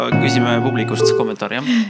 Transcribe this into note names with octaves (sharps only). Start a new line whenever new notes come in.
A#2 D#3 C#4 F#4
G4 A4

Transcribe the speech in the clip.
küsime publikust kommentaari jah.